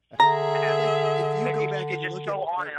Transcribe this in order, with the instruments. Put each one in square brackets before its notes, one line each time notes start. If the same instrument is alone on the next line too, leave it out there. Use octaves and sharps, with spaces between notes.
[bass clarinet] D3 [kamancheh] G#4 E5 [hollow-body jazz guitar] A#5